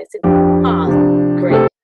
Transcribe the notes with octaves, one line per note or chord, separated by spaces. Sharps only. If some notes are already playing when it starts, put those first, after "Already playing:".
F2 F3 D4 G4
C3 F3 D4
C3 A3 C4 A4